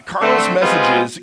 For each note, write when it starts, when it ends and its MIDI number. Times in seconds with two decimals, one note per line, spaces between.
0.22 0.53 50
0.22 0.53 57
0.22 0.53 60
0.62 1.01 55
0.62 1.01 56
0.62 1.01 59
0.62 1.01 60
0.62 1.01 65
0.62 1.01 68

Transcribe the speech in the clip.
Carlos' messages